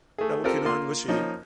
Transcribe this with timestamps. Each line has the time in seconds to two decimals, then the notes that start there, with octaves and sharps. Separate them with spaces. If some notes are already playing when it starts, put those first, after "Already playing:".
0.18 A3 G#4
0.44 C4 F4 G4 A4 A#4
0.65 A#3 F4 C6
1.08 F3 A#3 C#4 D#4